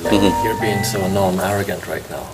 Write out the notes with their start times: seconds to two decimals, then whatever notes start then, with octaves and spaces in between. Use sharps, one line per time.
0.04 G#1 B3 A#4 D5 A#5 A6
0.59 B2 A3 G5 B6
0.92 D#3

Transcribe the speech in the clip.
Like Mhm. you're being so non-arrogant right now.